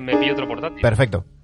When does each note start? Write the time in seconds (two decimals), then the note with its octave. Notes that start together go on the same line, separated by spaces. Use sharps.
0.12 D4 D#4 G#4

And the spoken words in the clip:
me pillo otro portátil. Perfecto,